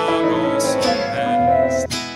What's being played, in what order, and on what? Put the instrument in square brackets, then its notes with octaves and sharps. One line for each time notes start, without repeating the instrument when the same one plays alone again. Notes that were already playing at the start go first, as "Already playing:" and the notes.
Already playing: [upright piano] A4 B4
E4
[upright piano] D#4 [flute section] C#5
[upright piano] C#4
[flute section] C#5
[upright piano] C4
[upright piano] B3 [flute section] F5
[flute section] F5
[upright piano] B3
[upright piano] C4 [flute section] E5
[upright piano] C4